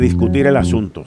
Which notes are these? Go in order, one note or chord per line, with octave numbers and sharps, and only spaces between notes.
F2
F#3
F#3
F2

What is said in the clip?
discutir el asunto.